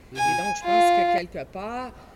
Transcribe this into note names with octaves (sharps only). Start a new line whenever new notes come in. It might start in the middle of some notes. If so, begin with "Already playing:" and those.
G#5
F4